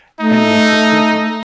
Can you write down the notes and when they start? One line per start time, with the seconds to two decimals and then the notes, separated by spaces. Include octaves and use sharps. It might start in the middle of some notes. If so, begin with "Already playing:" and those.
0.20 A3 D#4